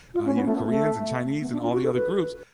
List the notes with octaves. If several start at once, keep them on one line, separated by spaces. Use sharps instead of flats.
F4
C#4
B3
A3
A3
B3
D4
F4
F#4
A4
B4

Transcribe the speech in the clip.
uh, you know, Koreans and Chinese and all the other groups,